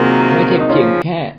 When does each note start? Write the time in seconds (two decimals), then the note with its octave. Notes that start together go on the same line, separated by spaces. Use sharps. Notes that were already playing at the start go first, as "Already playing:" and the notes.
Already playing: C3 D#3 F#3 A#3 F4 F#4 G#4 A#4
0.60 D#4
0.69 C#3 F3 C#4 F4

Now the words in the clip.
ไม่ใช่เพียงแค่